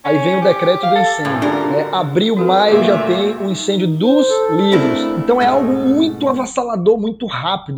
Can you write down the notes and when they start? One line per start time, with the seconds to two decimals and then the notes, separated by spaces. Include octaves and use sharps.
0.05 C#4
0.42 G4
0.83 F5
0.95 A4
1.25 F#2 A2 E3
1.42 D3 G3 D4 F4 A#4
1.68 F#4
2.37 C4 F#4 A4 B4
2.68 D2 A#2 A3 E5
3.48 D#4
4.02 C5
4.29 A4
4.72 A3 A#3 C4 D4 E4
5.40 G#2 B2 A3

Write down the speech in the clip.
Aí vem o decreto do incêndio. Né? Abril, maio já tem o um incêndio dos livros. Então é algo muito avassalador, muito rápido.